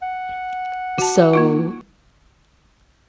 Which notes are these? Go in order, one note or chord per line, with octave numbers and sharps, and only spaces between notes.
F#5
F#4 A5
A#3 D#4 F4